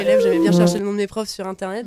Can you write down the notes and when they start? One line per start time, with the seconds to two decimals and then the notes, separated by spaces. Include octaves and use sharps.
0.05 C5
0.19 A#4
0.33 E4
0.47 F3